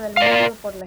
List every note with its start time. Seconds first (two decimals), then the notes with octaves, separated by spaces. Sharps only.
0.17 F5
0.22 D5
0.26 A#4